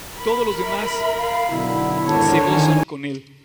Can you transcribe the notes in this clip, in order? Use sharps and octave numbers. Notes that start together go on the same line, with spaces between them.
A#4 B5
E5
F5
B1 B2 D3 E4
G#1 D3 D4 A#4 C#5 A5
D#3 E3 G#5